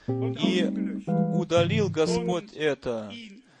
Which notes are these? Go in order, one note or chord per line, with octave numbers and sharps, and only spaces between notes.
A#2 C4 G4
G3 A3 C4 D#4
E3 G3 G#3 B4 F5
G#2 C#3 E3
F3 F4 A#4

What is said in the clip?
И удалил Господь это,